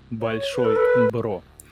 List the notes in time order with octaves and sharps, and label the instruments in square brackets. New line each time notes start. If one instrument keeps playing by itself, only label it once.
[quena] C#5
B4
A4
B4